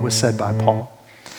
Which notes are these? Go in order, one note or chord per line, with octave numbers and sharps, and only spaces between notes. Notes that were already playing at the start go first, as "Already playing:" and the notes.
Already playing: A2
A2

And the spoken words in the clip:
was said by Paul.